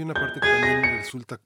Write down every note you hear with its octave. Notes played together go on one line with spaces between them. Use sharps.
G6
G#4 G#6
A#6
C#7